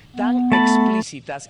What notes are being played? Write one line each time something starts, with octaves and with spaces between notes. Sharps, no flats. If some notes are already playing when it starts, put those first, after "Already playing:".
B3
A3 A5 B5